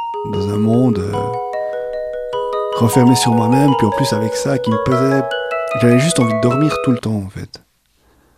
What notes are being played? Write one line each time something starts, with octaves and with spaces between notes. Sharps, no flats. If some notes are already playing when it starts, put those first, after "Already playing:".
Already playing: A#5
G#4
G#4
G#4
G#4
G#4
B4 F#5 B5
F#5
D#5
B4
D#5
B4
G#4 B4 B5
G#4 D#5 D#6
G#4 B4 B5
F#5 A#5
A#5
F#5
G#5
B4
A#5
A#4 G#5
B5
A#4 A#5
C#5 A#5
B4
B4
B4
B5
A#4 C#5 C#6
A#4 E5 E6
C#5 G#5 G#6
B4 F#6 F#7
E5 E6 E7
E5 D#6 D#7
E5 D#6 D#7
B4
C#6 C#7
E5
G#4 E6 E7
B4 D#6 D#7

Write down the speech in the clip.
dans un monde renfermé sur moi-même, puis en plus avec ça qui me pesait. J'avais juste envie de dormir tout le temps, en fait.